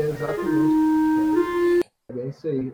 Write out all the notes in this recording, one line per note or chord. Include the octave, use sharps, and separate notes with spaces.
A#4
G#4
F4
D#4
G#4
F4